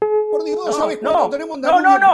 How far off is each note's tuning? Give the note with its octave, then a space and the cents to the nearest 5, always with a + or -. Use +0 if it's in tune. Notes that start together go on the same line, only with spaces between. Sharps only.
G#4 +45